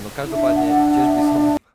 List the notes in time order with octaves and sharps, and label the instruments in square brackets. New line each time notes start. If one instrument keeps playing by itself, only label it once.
[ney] E4
[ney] D4 [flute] E5
[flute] F#5
F#5
E5
E5
D5